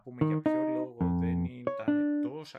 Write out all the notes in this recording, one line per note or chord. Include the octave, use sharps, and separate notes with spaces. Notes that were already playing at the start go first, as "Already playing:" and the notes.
D#3
D#4
F2
C#5
D4